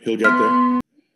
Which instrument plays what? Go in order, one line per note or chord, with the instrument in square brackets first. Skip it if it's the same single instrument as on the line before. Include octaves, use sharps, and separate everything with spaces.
[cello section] B3 [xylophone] E5 F6 B6 [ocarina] C6